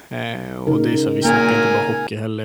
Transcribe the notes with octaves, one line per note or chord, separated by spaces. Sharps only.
C#3 D#4 A#4
A#3 A#4 G#5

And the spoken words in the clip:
Eh, och det är så, här, vi snackar inte bara hockey heller.